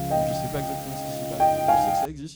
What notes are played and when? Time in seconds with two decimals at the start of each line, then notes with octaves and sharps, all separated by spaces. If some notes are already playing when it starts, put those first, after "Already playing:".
Already playing: C#2 C#3 F3 F5
0.10 D#5 G5
1.40 D#5 G5
1.68 F5 G#5